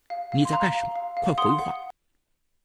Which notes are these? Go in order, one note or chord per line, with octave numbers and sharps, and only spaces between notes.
F5
F5
C6
F5 A#5
F5
F5
F5
F#5 C6 D#6
F#5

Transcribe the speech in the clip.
你在干什么？快回话！”